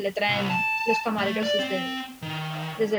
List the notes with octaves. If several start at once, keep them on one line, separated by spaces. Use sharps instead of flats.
C2
A5
A3
D5
C4
D#3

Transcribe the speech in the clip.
le traen los camareros desde el, desde